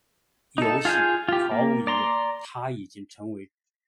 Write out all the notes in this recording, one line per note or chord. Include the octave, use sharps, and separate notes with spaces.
D#4 A4
F4 G#4 F5 G#5 G6
F4 G4
A#3
D5 A#5 C6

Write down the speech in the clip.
游戏毫无疑问，它已经成为